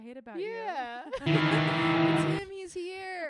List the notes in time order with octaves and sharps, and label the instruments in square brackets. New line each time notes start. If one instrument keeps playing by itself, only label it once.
[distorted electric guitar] D#3 E3 [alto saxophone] E4